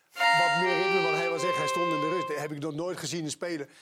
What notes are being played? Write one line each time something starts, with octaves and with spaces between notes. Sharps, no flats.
F5 A#5
G4
C5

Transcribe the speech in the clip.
wat meer ritme... Want hij was echt, hij stond in de rust. Dat heb ik nog nooit gezien in spelen.